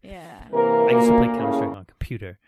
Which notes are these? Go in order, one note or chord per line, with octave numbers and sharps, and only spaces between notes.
C3 E3 A#3 A#4
D2 A#2 A#3
A2 C#3